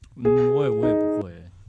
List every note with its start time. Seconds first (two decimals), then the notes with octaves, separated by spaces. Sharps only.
0.25 G#4
0.83 D#4